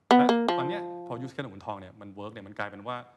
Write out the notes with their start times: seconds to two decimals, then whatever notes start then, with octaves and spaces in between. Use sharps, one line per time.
0.11 B3
0.29 A#3
0.48 F3